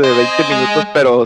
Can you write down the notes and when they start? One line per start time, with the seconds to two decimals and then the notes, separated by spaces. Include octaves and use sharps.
0.04 C4 C5 D#5 G#5
0.52 G#3